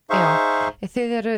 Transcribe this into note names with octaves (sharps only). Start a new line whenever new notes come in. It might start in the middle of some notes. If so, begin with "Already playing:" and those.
D#4 G#4 C5 E5 F5 C#6